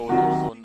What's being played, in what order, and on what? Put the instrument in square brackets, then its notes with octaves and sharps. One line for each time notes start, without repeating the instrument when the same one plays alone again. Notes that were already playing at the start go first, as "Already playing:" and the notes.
[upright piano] C3 D#3 F#3 F#4